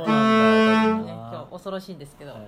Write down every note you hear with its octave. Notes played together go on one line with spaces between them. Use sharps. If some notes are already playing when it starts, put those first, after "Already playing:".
A3